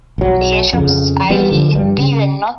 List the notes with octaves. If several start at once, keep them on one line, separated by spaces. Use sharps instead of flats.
B1 F#3
F2 C#3
E3 G3 B3
D3 F3
D2 G2 G3
C#3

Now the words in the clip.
y, ellos ahí piden ¿no?